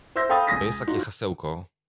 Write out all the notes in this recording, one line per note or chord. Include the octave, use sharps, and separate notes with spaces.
C5 E5 C6 E6 G6 A#6
A4 F5 G5 B5 D#6 A6
C#2 G#5 D#6 A#6 B6
D#4 F4 F#4